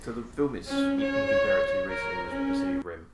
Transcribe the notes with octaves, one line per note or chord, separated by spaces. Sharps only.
C#4
C#5
A#4
C#4